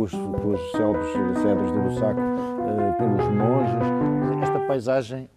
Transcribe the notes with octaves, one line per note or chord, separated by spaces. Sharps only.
G3
B4
B4
D#4
B4
B3
D#4
B3
B2
B3
B3
B3
F4
F4
B2
G#4
B2
F4
B3
D3
G4
G4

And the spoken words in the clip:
os, com os célebres cedros do Bussaco uh, pelos monges esta paisagem